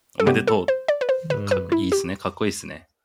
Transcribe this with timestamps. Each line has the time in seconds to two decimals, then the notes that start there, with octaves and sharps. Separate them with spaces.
0.20 A4
0.26 C3 G3 B3 G4
0.47 A4
0.68 C5
0.88 D5
1.01 B4
1.09 C5
1.30 B4
1.51 B4
1.72 E4
1.92 G4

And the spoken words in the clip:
おめでとうんう。かいいっすね。かっこいいっすね。